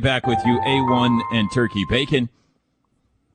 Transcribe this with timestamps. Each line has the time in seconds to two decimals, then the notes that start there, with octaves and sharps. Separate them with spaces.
0.24 G5
0.44 A5
0.67 A#5
0.88 C6